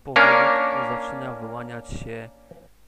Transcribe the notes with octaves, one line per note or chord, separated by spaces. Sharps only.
A#3 C#4 D4 A#4